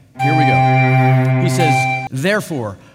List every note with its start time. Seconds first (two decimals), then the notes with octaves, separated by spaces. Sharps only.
0.19 C3 G5
1.59 G5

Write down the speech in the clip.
Here we go. He says, Therefore,